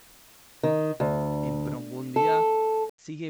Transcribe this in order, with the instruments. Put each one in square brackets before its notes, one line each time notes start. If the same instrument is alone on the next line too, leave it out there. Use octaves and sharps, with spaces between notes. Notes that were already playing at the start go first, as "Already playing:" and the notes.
[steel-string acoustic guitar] D#3
D2
A4